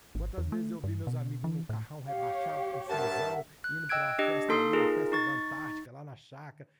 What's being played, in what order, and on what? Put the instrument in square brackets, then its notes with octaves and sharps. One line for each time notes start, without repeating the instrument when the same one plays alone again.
[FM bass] G#1
E2
A3
G2
B2
E3
A2
[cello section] G4 C#5 [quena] F5
[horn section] G2 A5 [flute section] A#4 F#5 [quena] E5
[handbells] F#6
D#5 G5 E6 F#6 G#6 D7
D4 G4 D#5 C#7
A#3 D#4 A4 C6 D#6 C7
D#4 F4 G#4 A#4
D#4 C#6 A6